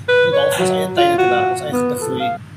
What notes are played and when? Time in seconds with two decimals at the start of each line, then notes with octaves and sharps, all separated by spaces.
0.08 B4
0.33 C#5
0.59 F#3
0.97 F4
1.18 F#4
1.73 B3
2.01 A4
2.20 F5